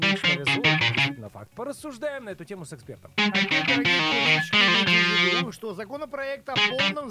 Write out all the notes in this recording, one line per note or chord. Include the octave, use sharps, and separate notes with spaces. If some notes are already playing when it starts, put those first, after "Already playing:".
G3
F3
C#3
D#3
A#2
C#3
G#3
G3
D#3
C#3
F3
D#3
C#3
D#3
G#3
G3
F3
G3
F3
G#3
G3